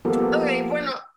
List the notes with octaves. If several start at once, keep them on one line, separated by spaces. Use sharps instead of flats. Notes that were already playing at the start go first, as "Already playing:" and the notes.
F3 A#3 B3 G4 A4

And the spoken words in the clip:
Ok, bueno,